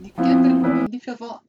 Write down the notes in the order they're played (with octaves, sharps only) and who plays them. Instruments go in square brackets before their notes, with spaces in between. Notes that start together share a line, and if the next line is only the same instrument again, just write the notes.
[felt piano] F3 B3 E4 [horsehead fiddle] C4
[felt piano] E3 B3 E4 B4 D5